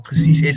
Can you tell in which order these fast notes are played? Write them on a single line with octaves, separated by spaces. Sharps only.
E3 C#4 D#3